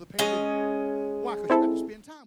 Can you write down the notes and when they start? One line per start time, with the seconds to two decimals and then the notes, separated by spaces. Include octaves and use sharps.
0.19 G#3 C#4 D#5
1.50 C4 E4 A4